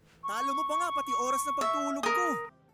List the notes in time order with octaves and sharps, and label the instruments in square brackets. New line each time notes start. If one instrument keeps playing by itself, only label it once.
[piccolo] C#6
[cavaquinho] E5
A#4 D#6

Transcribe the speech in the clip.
Talo mo pa nga pati oras na pagtulog ko.